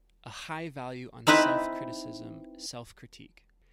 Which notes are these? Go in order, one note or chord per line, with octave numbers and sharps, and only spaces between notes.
C4 D#4 E4 B4 E5 B5